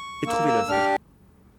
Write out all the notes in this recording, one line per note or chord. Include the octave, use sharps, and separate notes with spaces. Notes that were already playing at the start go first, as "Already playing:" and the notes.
Already playing: C#6
A#3 E6
E6
D4 G4 F6